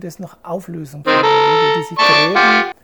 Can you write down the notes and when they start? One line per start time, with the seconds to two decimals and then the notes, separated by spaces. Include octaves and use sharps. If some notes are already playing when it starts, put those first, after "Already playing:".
1.07 D#3 C4
1.23 A4 A#5
1.99 D5 A5 C#6
2.36 F4 G4 F#5